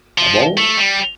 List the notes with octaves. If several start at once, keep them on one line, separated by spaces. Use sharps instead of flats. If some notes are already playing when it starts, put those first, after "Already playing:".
F3
A3
G3